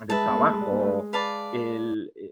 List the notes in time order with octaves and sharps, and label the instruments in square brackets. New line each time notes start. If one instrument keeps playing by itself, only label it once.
[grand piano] G#3 [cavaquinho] B4 E5 A5
[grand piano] B3
A#3
A3
G#3
G3
A#3
A3
G#3
[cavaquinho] B4 D5 F5 A5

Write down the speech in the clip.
trabajo, el,